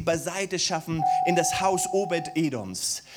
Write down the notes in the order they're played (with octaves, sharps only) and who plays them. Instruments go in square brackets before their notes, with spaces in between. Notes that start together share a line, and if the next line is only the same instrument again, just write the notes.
[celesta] F#5 G5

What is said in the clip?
beiseite schaffen in das Haus Obed-Edoms,